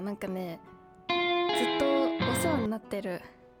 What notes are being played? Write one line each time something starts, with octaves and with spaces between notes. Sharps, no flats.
F4
E4 G#4
F#2 A#2 C5